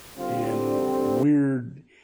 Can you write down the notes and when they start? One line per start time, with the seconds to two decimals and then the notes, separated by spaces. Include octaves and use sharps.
0.17 D3 G3 C4 F4
0.47 D4
0.78 D4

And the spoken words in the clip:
and weird